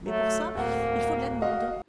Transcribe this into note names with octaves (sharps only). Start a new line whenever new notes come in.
F#3 A3
D1 A#3 F#5
F#4 D#5 F5